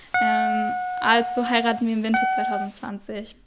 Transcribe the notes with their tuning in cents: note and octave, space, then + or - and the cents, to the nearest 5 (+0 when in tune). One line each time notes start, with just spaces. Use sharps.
F#5 -25
F#5 +35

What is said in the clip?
Ähm, also heiraten wir im Winter 2020.